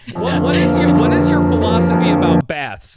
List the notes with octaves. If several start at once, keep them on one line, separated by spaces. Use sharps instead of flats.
F2
G1
F3
A#3
F2
G1
F3
A#3
F2
G1
F3
A#3
F2
G1
F3